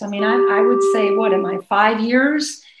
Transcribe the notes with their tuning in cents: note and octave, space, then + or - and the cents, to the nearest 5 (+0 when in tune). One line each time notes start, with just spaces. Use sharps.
G4 +0 D6 +0